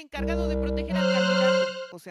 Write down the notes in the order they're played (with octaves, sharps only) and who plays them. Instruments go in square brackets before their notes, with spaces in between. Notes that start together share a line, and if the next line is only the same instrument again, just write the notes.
[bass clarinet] C2
[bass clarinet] F#3 [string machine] C5 F6 F#6